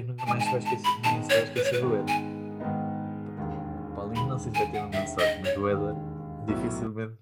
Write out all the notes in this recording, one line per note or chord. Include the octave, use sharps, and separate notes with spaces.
A5
G#2 D#3 G#3 B3 D#4 G#5
G#5
A5
A5
B5
G#2 D#3 G#3 B3 D#4 A5
C#5
B4
C#5
B4
G#2 D#3 G#3 B3 D#4
G#5
G#2 D#3 G#3 B3 D#4
E1 D#2 D#3 G#3
E1 D#2 D#3 G#3 B5
G#5
F#5
E1 D#2 D#3 G#3 E5
D#5
C#5
E1 D#2 D#3 G#3
B1 A2 F#3 B3 E4